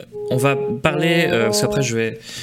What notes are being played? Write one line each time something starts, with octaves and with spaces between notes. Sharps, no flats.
G#4
F3
G#3